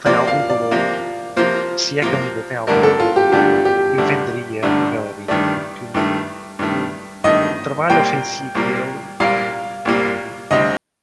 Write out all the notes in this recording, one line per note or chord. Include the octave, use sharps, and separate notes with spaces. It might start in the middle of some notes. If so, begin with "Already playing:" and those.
C3 F3 A#3 F4 D5
F5
D5
C3 F3 A#3 F4
C3 F3 A#3 F4 C5
C3 F3 A#3 F4
A1 G2 D3 A3 D4 A#4
A4
F4
G4
A1 G2 D3 A3 D4 G4
G4
A1 G2 D3 A3 D4
A1 G2 D3 A3 D4
G2 D#3 A3 D5
G2 D#3 A3
G2 D#3 A3
G2 D#3 A3 D#5
C2 A#2 G3 A#3 G5
C2 A#2 G3 A#3
C2 A#2 G3 A#3 F5
C2 A#2 G3 A#3
D2 C3 G3 C4 D#5